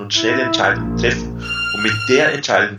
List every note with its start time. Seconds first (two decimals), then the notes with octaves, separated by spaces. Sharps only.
0.16 E4
0.72 A#1
1.44 F6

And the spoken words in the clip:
und schnelle Entscheidungen treffen und mit der Entscheidung,